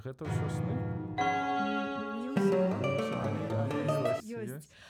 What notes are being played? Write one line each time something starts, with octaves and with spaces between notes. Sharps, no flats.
F2 G#2 B2 D#3
C#4 G#4 F#5 C#6
G3
F#3
G#2
D5
A3
B1
G#2
A2
D3
D#5
E5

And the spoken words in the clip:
Гэта ўсё сны не ўсё не ўсё але, але, але ёсць, ёсць, ёсць.